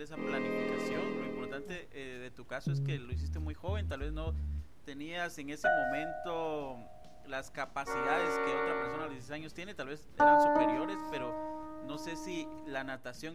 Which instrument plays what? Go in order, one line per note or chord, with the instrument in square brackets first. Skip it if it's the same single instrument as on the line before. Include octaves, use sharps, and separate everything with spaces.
[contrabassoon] E1 [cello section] G4 C5 D#5 [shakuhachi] G#4
[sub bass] C#3
D#2
E2
G#1
D2
[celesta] D#5 F5 F#5 [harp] F#6 A#6
[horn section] C#4 D4 F#4 A#4
[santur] D4
D#4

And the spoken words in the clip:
esa planificación. Lo importante de tu caso es que lo hiciste muy joven, tal vez no tenías en ese momento las capacidades que otra persona a los 16 años tiene, tal vez eran superiores, pero no sé si la natación